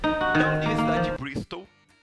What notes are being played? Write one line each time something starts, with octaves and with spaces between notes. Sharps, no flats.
D#4
F#4
D#3
A#3
A#3
F3